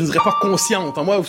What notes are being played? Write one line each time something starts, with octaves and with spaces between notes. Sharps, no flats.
A#5 D6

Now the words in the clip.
ne dirais pas consciente. Moi, vous